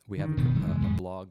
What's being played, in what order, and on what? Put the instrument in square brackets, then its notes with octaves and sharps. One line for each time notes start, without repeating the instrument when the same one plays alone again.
[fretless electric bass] D3 D#3
[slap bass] E1 B2 B3
[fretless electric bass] F#2 G#3 [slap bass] C3 E3
[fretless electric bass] G#3
[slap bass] F2 A2 G3